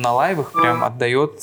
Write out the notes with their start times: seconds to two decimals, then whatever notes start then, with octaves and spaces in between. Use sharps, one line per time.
0.55 E3 E4 D6
0.66 E6